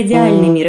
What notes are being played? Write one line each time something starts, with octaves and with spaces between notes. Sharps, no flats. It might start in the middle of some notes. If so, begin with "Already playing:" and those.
E3